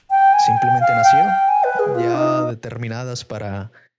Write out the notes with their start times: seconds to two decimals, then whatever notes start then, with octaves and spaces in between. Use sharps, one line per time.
0.10 G5
0.33 G#5
0.57 G5
0.80 F5
1.04 G5
1.26 G5
1.49 G#5
1.64 B4
1.79 G#4
1.95 F4
2.14 D4
2.18 D#4